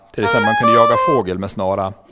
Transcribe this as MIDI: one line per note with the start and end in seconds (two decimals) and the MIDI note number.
0.24 0.39 70
0.44 0.59 80
0.63 0.89 74
0.93 1.15 72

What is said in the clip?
Till exempel man kunde jaga fågel med snara.